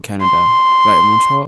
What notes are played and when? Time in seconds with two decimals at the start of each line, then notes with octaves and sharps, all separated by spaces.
0.22 C6